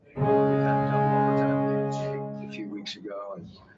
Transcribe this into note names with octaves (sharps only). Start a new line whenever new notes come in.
C#3 G#3